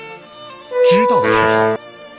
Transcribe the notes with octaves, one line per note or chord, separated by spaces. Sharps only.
B4
A2